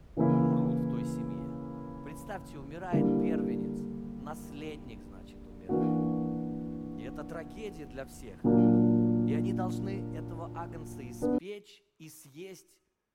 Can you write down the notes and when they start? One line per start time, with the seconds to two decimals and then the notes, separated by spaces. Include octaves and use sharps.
0.17 C#3 E3 A#3 E4
2.92 D3 G3 A#3 E4
5.69 E3 A#3 D4 F#4
8.44 A#2 F#3 A#3 D4
11.21 B3 D4